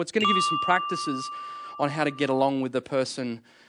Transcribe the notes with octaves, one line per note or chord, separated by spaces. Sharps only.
D6 F7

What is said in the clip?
It's going to give you some practices on how to get along with the person